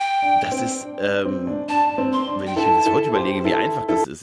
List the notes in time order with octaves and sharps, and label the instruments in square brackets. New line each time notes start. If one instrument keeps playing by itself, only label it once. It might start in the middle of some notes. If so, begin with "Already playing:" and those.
Already playing: [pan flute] G5
[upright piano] D4
C4
D4
D4
C4
D4
[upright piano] D4 [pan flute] A5
[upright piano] D4
C4
[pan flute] C6
[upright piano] D4
[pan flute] G5
[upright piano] E4 A4 [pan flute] A5
[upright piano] E4 A4
G4 C5
E4 A4
E4 A4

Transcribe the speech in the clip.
Das ist ähm, wenn ich mir das heute überlege, wie einfach das ist.